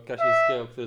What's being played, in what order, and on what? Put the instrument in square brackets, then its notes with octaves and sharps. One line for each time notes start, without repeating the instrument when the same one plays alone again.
[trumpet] E5